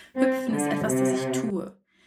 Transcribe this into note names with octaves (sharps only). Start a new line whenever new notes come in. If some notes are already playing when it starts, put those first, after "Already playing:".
C4
D3
C3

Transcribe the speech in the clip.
Hüpfen ist etwas, das ich tue.